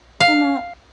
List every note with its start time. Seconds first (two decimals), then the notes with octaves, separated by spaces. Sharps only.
0.20 F5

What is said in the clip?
この